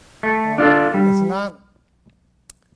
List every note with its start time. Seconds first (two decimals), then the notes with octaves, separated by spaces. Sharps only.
0.23 A3
0.58 D4 F4 A4
0.94 G3